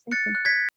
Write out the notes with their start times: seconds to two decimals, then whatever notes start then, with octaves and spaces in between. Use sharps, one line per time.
0.11 F#6 A6 C#7
0.35 F#6
0.45 G#6 B6